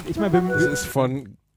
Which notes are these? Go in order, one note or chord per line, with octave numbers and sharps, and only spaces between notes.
E4
F#4
B4